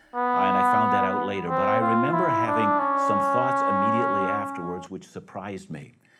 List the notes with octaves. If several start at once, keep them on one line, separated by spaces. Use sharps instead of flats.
B3
C4
F4
E4
D4
C#4